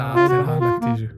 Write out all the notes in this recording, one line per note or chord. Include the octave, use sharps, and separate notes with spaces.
F4
F#4
D#3
F4
A#3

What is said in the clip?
að allir hafa lent í þessu.